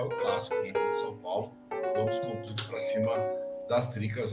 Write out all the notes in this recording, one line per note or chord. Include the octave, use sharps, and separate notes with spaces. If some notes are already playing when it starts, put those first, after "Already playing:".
Already playing: C3 E3 G#3 C4 D4
A#4
B4
A#4 C5
A4 B4
D3 G3 B3 D4 G#4 A#4
F#2 C#3 F3 A3 G4 A4
F#4
F#4
F4
C#3 F#3 B3 D#4
F#4